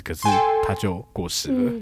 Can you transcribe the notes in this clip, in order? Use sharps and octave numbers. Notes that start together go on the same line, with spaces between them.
A4 G5 G#5 C6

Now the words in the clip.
可是她就过世了。